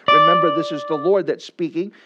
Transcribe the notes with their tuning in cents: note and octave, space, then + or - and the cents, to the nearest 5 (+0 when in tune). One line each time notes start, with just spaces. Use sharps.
D5 -5